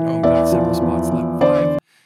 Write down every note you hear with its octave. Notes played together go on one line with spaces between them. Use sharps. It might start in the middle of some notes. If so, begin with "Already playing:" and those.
Already playing: E3
E2 D5 E5
F3
E2
E2
D3 C5 D5